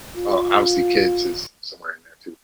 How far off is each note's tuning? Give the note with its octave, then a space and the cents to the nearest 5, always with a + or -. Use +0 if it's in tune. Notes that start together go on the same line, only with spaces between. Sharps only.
F4 +20